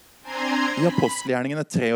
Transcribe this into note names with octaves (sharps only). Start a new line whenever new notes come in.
C4 D4 G#5 A#5 C6 G#6
B5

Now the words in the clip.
i apostelgjerningene 3.